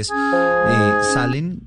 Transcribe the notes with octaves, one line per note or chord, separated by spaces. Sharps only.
C#4 G#4
F3
G#3
G#2
C#4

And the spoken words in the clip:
es eh, salen